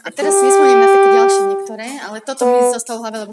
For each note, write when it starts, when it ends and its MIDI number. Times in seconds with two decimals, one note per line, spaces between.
0.23 1.75 67
2.41 2.72 59